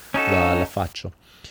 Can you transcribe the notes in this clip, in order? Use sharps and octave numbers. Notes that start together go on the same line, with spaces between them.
C#4 D#4 F#4 A4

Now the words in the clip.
la, la faccio.